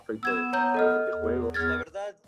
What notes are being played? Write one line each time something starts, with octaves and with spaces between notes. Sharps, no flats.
B3 E6 G#6 E7
C#5 A#5 G6
A4 D#5 F6
E2
E2 F6 G#6 A6